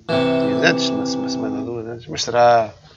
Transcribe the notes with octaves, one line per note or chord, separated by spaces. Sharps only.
C3 E3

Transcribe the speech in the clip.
dias antes, uma, uma semana ou duas antes, mas será